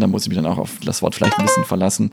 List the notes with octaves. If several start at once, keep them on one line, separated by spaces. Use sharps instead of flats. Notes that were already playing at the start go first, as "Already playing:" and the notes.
A#4
G#4
D4
C5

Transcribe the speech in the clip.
Da muss ich mich dann auch auf das Wort vielleicht ein bisschen verlassen.